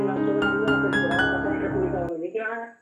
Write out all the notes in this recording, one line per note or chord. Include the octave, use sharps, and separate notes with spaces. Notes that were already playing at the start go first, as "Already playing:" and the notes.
Already playing: C#3 G#3
D#4
G#3 F6
C#3 F6
G#3 G#6
G#6
C#2 F#6
D#4
C#2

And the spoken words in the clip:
el lanzador del año la temporada pasada en República Dominicana,